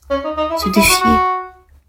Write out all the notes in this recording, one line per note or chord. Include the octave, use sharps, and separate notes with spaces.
C#4
D#4
D#4
E4
G#4
E4
F#4
F#4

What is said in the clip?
Se défier,